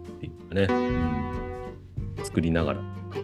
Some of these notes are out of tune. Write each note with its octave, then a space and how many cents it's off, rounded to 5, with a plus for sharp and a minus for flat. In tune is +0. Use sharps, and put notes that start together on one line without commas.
B3 +0 F#4 +25